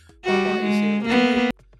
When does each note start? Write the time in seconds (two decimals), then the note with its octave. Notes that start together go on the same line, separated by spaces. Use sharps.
0.24 G3 F#4
0.60 G#3
1.05 A#3 B3